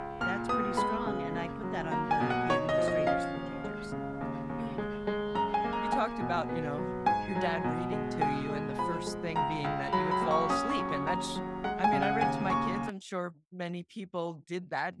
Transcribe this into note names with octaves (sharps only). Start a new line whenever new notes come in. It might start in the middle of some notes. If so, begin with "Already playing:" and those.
Already playing: C#2
A#2 F6
B3 D#6
G#3 B5
C#3
A#3
F#3
A#3 A#5
G#5
B2
F#5
D#4 C#5
D#5
F3
D#5
C#4 F5
D#2
G#3
C#3
D#2
D#2
G#3
G#3
F#2 A#5
G#5
A#3
A#5
A#3 G#5
B2
B3
F#3
G#2 G#5
F#3
B2
G#3
G#3 G#5
G#3
F3 B5
G#3
C#2 A#5
C#2
F#3 B5
B5
A#3
C#6
C#4 D#6
C#6
F#3
C#6
D#2 A#5
F#3
G#3 F#5
G#5
C#3
F#5
D#2 G#5
D#2 C#6